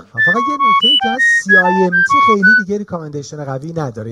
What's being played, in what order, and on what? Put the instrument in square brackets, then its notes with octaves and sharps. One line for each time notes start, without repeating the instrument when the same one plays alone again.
[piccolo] A6
C#6
C#6
F#7
G5
A#6
G#6
A5
G6
C#6
F#6